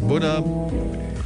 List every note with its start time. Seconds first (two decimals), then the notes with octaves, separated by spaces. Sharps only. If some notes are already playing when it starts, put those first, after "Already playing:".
Already playing: A#1 G#2 D#3 G3 A#3 D#4
0.29 E3
0.71 G#2 E3 G3 B3 E4 A#4